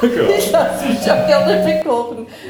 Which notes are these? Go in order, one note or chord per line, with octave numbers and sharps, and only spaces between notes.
B4
C#5
D#5
F#3 C#5 F5
F#3
F#3 D#5 F#5
F#3